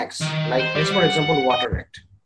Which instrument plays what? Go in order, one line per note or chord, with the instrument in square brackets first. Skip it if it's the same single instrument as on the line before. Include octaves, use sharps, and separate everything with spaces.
[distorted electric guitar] D#3
C5
G3
F#5
D#5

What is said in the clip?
acts like as for example water act